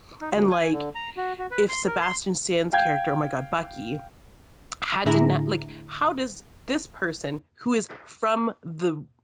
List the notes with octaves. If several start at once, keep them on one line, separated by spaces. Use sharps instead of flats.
D#4
D2
G#5
D3
A#5
F#4
F#4
B4
C6
A#4
C6
F5 G5 G6 G#6
A2 D3 E4 G#4 A#5